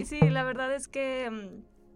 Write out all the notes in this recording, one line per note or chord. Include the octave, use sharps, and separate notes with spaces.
D#3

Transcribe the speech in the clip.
Sí, sí, la verdad es que mm,